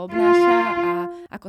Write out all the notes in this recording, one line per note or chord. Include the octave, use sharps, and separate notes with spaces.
F4